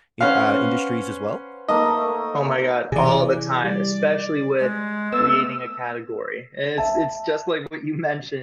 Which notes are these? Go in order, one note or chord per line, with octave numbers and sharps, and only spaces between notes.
C#4 B4 C5 F5 F#5
A3 A#3 D#4 D#5
C3 E3 G#4 D5
G3 D5
G#3
A3 B3 E6
E5 A5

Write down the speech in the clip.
in, uh, industries as well? Oh my God, all the time, especially with creating a category. And it's it's just like what you mentioned.